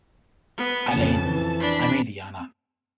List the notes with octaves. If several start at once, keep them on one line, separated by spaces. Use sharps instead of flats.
B3
F2 C#3 A5
E3
D4 B5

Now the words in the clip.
அலைன் அமைதியானான்.